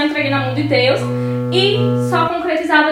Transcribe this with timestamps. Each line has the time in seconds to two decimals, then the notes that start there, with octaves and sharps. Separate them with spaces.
0.18 A#2
0.96 B2
1.74 B2